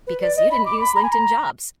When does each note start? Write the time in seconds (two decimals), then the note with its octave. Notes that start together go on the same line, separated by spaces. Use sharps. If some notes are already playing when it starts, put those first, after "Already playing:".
0.06 B4
0.21 D5
0.36 D#5
0.51 B5
0.65 D6
0.80 B5
0.95 A#5
1.03 G#5
1.11 A#5